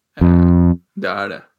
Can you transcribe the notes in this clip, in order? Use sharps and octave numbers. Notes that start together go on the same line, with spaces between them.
F2